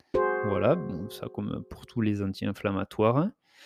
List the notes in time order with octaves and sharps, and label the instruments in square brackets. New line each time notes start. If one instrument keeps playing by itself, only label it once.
[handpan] F#4 G#4 C5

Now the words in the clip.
Voilà, ça comme, pour tous les anti-inflammatoires.